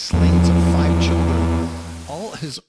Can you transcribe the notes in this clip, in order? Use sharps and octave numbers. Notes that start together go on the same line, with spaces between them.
E2 F3